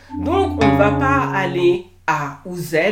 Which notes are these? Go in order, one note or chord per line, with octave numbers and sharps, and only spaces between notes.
F2 D4
C#3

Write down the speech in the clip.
Donc, on ne va pas aller A ou Z